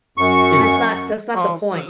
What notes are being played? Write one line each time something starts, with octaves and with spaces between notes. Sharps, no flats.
F#2 C#6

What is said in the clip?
Anyway. That's not that's not the Um, point.